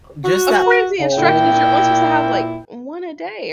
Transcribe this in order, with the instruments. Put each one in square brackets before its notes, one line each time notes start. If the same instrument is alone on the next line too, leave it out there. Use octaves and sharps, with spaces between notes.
[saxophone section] F#4
[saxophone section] A#2 E4 [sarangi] G5